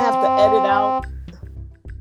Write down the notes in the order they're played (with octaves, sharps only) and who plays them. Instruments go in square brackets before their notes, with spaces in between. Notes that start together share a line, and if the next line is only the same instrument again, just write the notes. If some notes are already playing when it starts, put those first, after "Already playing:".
Already playing: [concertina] C4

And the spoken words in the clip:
have to edit out.